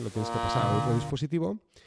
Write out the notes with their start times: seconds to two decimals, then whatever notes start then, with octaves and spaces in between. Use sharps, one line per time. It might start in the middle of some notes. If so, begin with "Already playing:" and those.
0.13 A#2
0.56 D2 B2 D3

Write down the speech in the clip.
lo tienes que pasar al otro dispositivo